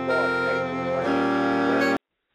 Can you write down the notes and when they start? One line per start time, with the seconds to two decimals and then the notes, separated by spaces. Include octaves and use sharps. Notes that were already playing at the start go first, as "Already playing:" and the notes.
Already playing: F2 C3 F3 C4
0.09 A#4
1.03 A#2 G3 A#3 C#4
1.79 C#5